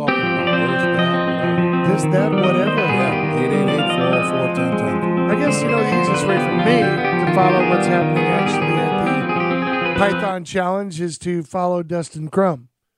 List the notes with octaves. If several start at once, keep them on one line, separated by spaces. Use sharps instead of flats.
C4 G4
F3
F3
D5
C4 C5
C4
F3
F3 D#5
C4
C4
F3
F3
C4
D#3
D#3
B3
G3
D5
D#3 D#5
D#3 C5
B3 B4
G3 G#4
F4
D#3 G4
D#3
B3
G3
F3 D5
F3 F5
D#5
C4 D5
G#3 D#5
F3
F3
C4
G#3
F3
F3
C4
G#3
D3 C5
D3
C5
B3
F3 C5
D3
B4
D3
F4
B3 G4
F3
F4
D3
D3 G4
B3
G4
F3
D#3 F4
D#3 F4
G4
B3 G#4
G3 F4
D#3
D#3
B3 G#4
G3
G4
D#3 G#4
G4
D#3 G#4
B3
G3
C4 G4
F3
G#4
F3 G4
C4
G#4
C4
G#4
F3 B4
F3 B4
C4